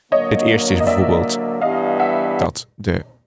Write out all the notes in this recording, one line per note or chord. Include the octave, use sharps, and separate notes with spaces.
D3 F#3 A#3 C#5 D#5
D#5
D5 E5
G2 E3 G3 B3 D#5 F5
E5 F#5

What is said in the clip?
Het eerste is bijvoorbeeld dat de,